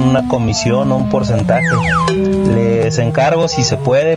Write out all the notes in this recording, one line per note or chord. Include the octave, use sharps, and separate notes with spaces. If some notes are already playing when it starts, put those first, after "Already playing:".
Already playing: B3
A#3
A3
G#3
G3
F3
E3
G3
D#3
E3
D#3
C3
C#3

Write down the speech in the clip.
una comisión o un porcentaje les encargo si se puede